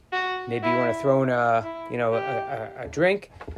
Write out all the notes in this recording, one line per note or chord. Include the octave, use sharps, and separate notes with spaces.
F#4
E4
E4
G4